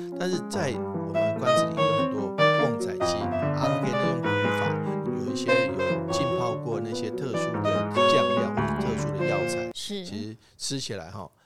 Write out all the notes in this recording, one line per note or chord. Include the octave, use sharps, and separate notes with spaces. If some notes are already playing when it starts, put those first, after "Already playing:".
Already playing: F3
C#4
G#3
G2
G3
E3
A2 E5
A3
D#5
E3
D#3 C#5
C4
G3
D#3 D5
A#3
F#3
F2 D#5
G1
E5
D3
C#3 D#5
G#3
D5
E3
G#2 B4
G#3
D#3
G3
B2
C4
C#3 C5
F#2
C5
E3
F2 C#5
F#3
D3
A#2
B3
F#3
E3 D5
G#2
D#5
G#3
B2 C#5
B3
G#3
D2
G3
D3
F3 C5
A#2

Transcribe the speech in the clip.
但是在我们关子岭有很多旺仔鸡，安阿给那用古法，有一些有浸泡过那些特殊的酱料或是特殊的药材，是其实吃起来哈，